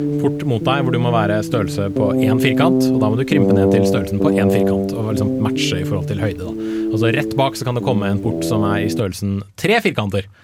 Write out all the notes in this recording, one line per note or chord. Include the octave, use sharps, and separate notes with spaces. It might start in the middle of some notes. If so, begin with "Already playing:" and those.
Already playing: D3
E3
D3
C3
C3
G2
G2
C3
D3
A2
G2
E2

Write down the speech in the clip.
port mot deg hvor du må være størrelse på én firkant, og da må du krympe ned til størrelsen på én firkant, og liksom matche i forhold til høyde. Da. Altså Rett bak så kan det komme en port som er i størrelsen tre firkanter,